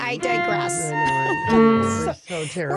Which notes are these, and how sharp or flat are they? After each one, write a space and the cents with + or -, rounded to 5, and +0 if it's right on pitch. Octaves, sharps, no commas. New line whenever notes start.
F4 +0
A#5 -30
A3 +40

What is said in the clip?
I digress. I know. I, I know. We're so terrible.